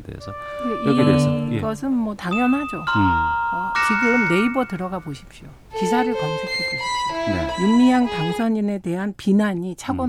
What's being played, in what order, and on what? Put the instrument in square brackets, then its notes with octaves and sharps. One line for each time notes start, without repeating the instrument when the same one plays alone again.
[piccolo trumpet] D5
[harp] D3
[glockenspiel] D#6 E7
A#5 C6 F6
D6 F6 F#6 A#6 C#7 E7
C#7
[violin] A4
C5
C7
B5
E4
B5
G#4